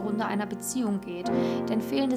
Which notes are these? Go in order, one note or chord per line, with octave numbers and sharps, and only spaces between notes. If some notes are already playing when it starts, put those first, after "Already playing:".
Already playing: C3 F#3 A#3 F4
F2 C3 F3 A#3 F4